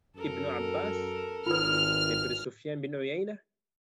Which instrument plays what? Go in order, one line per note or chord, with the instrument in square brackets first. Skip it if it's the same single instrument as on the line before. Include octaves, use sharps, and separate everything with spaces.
[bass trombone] F#2 [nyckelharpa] A4 A#4
[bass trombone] G#1 [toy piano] F4 B4 [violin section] F6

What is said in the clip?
Ibnu Abbas, daripada Sufyan bin Uyainah,